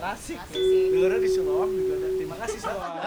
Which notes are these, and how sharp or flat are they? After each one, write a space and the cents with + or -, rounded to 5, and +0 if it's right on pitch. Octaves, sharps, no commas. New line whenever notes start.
F#4 +25